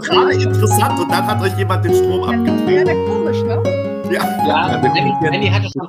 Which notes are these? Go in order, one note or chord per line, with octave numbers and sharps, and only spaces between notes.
C#4 F#4
G#2
G#2
A#2 G#5
C#4 A#5
A#2 G#5
G#2 F#5
G#2
G#2
F#2 F#4
F#2
A#3
G#3 D#4
D#3 F#4
F#2 A#4
G#3
G#2
G#2
C#4 C#5
G#3
G#3
G#3 F#5
G#5
F#2
D#3 F#5
C#3 G#5
F#3
C#3
G#2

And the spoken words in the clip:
gerade interessant und dann hat euch jemand den Strom ja, abgedreht. Ja, der komisch, ne? Ja, ja, ja Manny, hatte schon